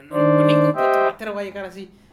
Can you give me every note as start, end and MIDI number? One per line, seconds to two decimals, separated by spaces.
0.13 0.70 51
0.13 0.70 62
0.13 0.70 72
0.13 0.70 74
0.76 1.08 67
0.76 1.08 72
0.76 1.08 75
0.76 1.08 76
0.76 1.08 79